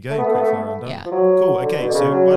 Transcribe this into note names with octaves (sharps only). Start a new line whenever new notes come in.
A3
B3
A3
B3
A3
F3
F#3
D3
B2
D3
C#3
F#3